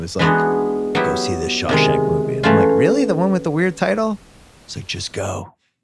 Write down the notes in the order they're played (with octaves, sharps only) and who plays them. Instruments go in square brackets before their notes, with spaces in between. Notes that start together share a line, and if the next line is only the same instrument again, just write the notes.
[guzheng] E3 G#3 B3 D4 F#4
F#3 B3 E4 G4
C3 D#3 G#3
E3 A3 C#4 F4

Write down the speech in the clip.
was like, "Go see this Shawshank movie," and I'm like, "Really? The one with the weird title?" He's like, "Just go,